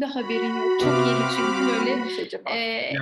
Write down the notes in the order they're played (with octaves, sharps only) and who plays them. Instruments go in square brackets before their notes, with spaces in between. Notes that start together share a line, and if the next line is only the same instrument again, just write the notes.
[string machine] F#4 B5
[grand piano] C3 B3 G4 [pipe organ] C4 F5 D6
[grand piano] G3